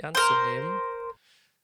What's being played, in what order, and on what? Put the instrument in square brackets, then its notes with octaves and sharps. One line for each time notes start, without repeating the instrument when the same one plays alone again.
[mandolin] A#4 C5